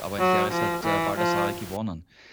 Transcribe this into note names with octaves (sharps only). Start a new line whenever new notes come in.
F#3
F3
E3
F3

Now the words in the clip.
Aber in Jerez hat äh, Baldassare gewonnen.